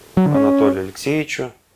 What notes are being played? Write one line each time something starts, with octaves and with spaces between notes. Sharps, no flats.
F#3
D3
C#4